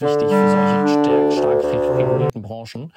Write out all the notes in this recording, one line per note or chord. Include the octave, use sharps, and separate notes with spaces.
D3
G3
D3
D4
D2
D2
D2
C3
D3